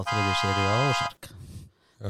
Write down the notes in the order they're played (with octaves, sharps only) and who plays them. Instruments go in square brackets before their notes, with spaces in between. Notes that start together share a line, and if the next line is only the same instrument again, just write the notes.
[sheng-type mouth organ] F5 G#5 B5 C6 D#6 G6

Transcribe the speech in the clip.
á þriðu sériu á ósark Já.